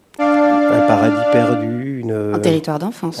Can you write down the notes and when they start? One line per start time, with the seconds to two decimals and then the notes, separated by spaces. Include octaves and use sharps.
0.18 D4 D5 F5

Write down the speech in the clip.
un paradis perdu, une, un territoire d'enfance.